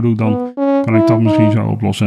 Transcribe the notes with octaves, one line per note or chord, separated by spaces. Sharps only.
B3
C#4
E4
D#4